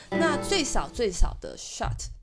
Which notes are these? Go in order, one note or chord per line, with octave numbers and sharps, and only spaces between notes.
A#2 E3 G3
A4